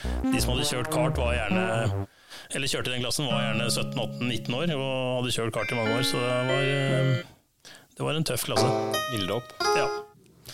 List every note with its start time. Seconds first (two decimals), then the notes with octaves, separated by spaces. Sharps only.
0.04 B1
0.24 C4
0.39 A#1
0.59 D3
0.78 D#3
1.15 D2
1.51 F#3
1.74 B2
1.87 G2
3.30 C#3 G#3 D6 D#6
5.58 G6 C7 D7
5.86 C#4 A#4 F6 A6 F#7
6.49 F#4 D5 B6 G7
6.88 F3 C5 D#5
8.56 A2 C3
8.94 D#5
9.60 F4 G#4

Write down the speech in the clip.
de som hadde kjørt kart, var gjerne eller kjørte i den klassen, var gjerne 17-18-19 år og hadde kjørt kart i mange år. Så det var, det var en tøff klasse. Ilddåp. Ja.